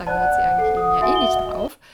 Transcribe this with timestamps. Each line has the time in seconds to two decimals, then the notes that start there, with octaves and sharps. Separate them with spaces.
0.07 C5 D5 F#5 A5 F#6
0.58 A4 C7
0.77 D#6
1.01 F#4 E5 G#5
1.15 F#5 G7
1.35 D#5